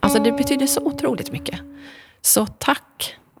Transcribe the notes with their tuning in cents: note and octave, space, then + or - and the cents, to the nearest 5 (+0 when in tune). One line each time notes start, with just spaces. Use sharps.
C#4 +35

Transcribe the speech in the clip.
Alltså det betyder så otroligt mycket. Så tack.